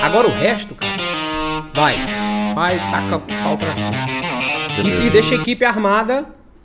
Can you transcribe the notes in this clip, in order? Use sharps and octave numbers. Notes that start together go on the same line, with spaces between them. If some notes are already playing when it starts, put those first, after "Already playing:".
Already playing: G#3
G3
F3
D#3
D#3
D#3
C3
G#2
G2
G#2
G2
G#2
C3
C3
F3
B2
C3
D3
D#3
D3
D#3